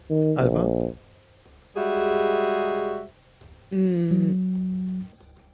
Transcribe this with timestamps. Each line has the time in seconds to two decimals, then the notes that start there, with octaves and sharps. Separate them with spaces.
0.10 D#3
0.40 A#1
1.75 G3 G#3 F#4 G#4 E5
4.11 F#3